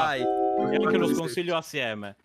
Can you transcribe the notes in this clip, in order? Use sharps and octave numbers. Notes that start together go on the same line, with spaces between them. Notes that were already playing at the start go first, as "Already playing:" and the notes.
E4 G4 C5 D#5 F#5
G#3 C4 F4 A4
B3 D4 F#4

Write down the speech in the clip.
Vai, E anche lo sconsiglio assieme.